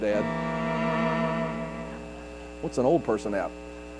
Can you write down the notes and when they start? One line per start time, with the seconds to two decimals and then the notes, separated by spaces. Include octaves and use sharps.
0.11 E3 A#3